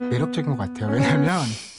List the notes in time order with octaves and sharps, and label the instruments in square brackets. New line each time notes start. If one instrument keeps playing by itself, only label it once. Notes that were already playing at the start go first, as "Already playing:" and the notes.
Already playing: [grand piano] B3
C#4
C#4
B3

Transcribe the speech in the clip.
매력적인 것 같아요. 왜냐하면